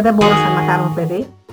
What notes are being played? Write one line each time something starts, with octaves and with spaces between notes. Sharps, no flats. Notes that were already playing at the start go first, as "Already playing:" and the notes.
D#3 F#4 G#4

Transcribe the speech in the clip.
δεν μπορούσαν να κάνουν παιδί